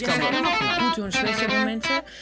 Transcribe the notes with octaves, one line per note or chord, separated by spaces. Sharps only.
B3
B3
C4
F4
A4
G#4
F4
E4
C4
A3
A3
C4
E4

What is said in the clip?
Ich es glaube, sind immer ja. gute und schlechte Momente.